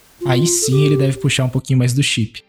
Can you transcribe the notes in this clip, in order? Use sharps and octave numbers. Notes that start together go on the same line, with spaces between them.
F4
A4
G4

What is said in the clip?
aí sim ele deve puxar um pouquinho mais do chip.